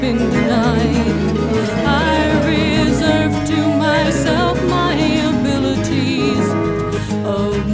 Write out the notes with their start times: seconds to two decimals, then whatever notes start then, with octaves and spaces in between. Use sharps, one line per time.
0.13 B3 G#4
0.20 A3 F#4
0.31 B3 E4
0.42 A3 D5
0.53 A3 E5
0.63 B3 A4
0.74 A3 E4
0.84 D3 C#4
0.95 A3 D4
1.06 G#3 E4
1.16 G#3
1.19 F#4
1.27 A3
1.34 B3 G#4
1.48 A3 A4
1.62 G#3 E5
1.76 E3 E5
1.91 G#3 D5
1.99 F#3 B4
2.05 C#5
2.12 D3
2.19 A2 E5
2.28 C#5
2.33 G#2 D5
2.44 A2
2.55 A2 G#4
2.65 B2 F#4
2.76 B2 G#4
2.86 C#3 B4
2.98 D3 E5
3.08 D3 F#5
3.54 F#5
3.61 E5
3.83 D5
4.04 E3 C#5
4.14 C#3 C#5
4.25 B2 B4
4.36 A2 B4
4.47 B2 B4
4.57 C#3
4.68 C#3 C#4
4.78 D3
4.89 D3 D4
5.00 B2
5.04 E4
5.10 C#4
5.17 B2 D4
5.32 D4
5.46 A4
5.54 E4
5.60 F#4
5.74 E4
5.85 E4
5.96 C#4
6.07 E4
6.17 D3 G#4
6.28 E3
6.39 F#3
6.49 E3